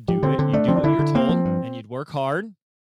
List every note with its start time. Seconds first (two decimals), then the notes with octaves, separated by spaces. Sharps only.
0.08 F3 G4
0.23 D3 C4
0.39 D3 C4
0.53 A3 D4
0.68 F3 C4
0.76 D4
0.84 D3 E4
0.99 D3
1.15 A#3 C4
1.29 F3
1.45 G2